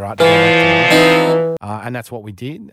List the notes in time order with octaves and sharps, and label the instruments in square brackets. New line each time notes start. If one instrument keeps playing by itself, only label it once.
[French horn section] E2 F3 [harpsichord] E3 [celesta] B4
[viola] E3 [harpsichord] C4 D#4